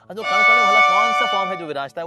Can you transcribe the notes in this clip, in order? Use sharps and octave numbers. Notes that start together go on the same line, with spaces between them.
D5 F#5